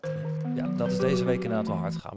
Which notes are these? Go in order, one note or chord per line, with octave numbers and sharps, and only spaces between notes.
D#3 C5
D#3
B3
F#3
F#3 B4
G4
F#3
F#4
C4
A3
E3